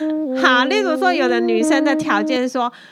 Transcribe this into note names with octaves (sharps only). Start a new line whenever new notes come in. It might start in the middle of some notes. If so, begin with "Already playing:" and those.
Already playing: D#4
C4
F4
D#4
D#4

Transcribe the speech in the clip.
好，例如说，有的女生的条件说，